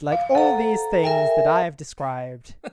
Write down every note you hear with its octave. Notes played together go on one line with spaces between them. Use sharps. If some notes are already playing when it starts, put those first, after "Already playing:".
F5
A4 C5 F#5 A#5
G#4 A#4 E5 G5 G#5